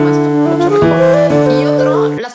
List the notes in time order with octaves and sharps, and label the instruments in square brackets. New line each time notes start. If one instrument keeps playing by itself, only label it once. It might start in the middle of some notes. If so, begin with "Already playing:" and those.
Already playing: [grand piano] D3 [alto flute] E4
[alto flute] D4
E4
F4
G#4
[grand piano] E3
[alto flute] C5
D5
[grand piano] D3 [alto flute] D5
[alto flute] C5
D5
C5
A4